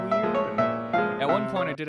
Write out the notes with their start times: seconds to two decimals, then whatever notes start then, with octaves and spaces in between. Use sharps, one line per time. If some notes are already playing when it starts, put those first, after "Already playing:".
Already playing: A#2 E5
0.11 E5
0.23 F3 G#3
0.35 C#5
0.58 A#2 E5
0.93 F3 G#3 F5
1.29 C3 E5
1.56 C#5